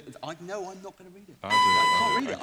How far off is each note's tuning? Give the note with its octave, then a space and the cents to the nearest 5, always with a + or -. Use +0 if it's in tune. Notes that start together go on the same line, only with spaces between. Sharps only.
B5 +20